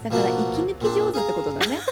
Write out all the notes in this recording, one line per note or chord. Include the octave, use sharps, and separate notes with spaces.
B2 F3 A#3 D4 F#4
A#2 C4 D4
G#4 F5 A#5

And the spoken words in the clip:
だから息抜き上手ってことだね。